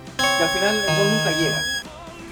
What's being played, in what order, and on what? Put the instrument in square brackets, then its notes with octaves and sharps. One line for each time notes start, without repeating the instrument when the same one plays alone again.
[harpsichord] C4 C#5 [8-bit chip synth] G#6
[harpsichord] D#3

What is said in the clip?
Que al final el weón nunca llega.